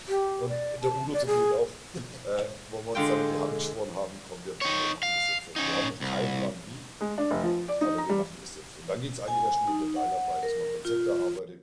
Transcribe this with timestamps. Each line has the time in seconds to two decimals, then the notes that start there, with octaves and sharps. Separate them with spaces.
0.08 G4
0.49 D5
0.80 A5
1.13 D5
1.26 G#4
2.95 D3 G#3 F4 G5
4.61 D#4 C#5
5.03 F5
5.56 C#4 D#4
6.01 C2
7.01 G#3
7.18 D4
7.31 F1
7.43 F3
7.68 D5
7.81 D#4
7.98 A#5
8.09 G3
9.28 G#5
9.68 D#4
9.96 F#5
10.43 A#4
10.85 F4